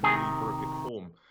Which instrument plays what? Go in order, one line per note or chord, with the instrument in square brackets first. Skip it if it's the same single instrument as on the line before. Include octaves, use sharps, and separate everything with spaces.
[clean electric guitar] C3 D#3 G#4